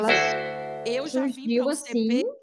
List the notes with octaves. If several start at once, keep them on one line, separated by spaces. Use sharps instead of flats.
D2 E4 F#4 C5